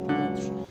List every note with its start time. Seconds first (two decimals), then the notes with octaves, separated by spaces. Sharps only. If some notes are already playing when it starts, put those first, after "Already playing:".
Already playing: C#2 C#3 F#3
0.09 D3